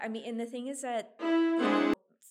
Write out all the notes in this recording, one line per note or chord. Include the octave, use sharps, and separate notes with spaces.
E4
G#3 C4 D4 E4 G#4 F#5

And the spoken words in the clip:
I mean, and the thing is that, you know,